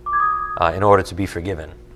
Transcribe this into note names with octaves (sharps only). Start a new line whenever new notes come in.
D6
G#6
D#6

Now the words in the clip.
uh, in order to be forgiven,